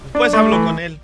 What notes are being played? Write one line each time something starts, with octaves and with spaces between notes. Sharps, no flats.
D4
A3
E3